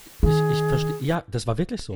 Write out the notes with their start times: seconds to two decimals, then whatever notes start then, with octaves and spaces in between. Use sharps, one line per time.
0.23 D#3 G#4